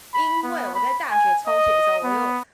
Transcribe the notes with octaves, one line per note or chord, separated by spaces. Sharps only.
B5
B3
B5
G#5
D#5
B3